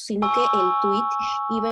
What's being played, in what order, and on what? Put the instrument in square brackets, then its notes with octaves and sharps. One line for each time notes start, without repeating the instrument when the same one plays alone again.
[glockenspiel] G#5 C#6 E6